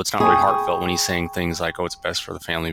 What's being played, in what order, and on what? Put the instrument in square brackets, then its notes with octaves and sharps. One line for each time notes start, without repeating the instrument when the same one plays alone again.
[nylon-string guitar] G#4 [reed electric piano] G5 B5 C#6